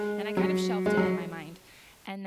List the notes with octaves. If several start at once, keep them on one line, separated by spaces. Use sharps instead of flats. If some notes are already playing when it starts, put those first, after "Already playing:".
Already playing: G#3
F#3
G#3
F#3